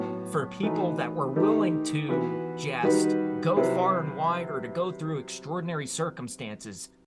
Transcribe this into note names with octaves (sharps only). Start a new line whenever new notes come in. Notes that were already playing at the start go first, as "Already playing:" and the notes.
Already playing: A2 F#3 B3
E3 A3 D#4 F#4
D#3 A3 D#4 G4 B4
E3 B3 F#4 B4
D#3 G3 D#4 F#4 B4
C3 F#3 C4 E4 B4